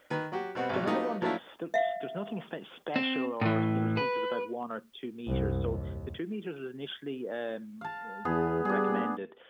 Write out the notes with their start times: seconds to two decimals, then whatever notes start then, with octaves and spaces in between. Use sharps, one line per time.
0.10 D#3 B4
0.32 F#3 F#4 G4
0.55 B2 G3 B3 C4 F#4
0.69 G#1 B2
0.86 F#3 A3 B3 D#4 F4 G4
1.22 F3 F#3 A3 D4 E4 F4
1.74 E5 F5
2.96 C4
3.41 A2 E3
3.97 B4
5.28 C2 F#2
5.68 D#2
7.81 F5 A5
8.25 E2 B3 G#4
8.65 G3 D4 G#4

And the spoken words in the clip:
So number one, there's, there's nothing special or you know think of about one or two meters. So the two meters was initially um, uh, recommended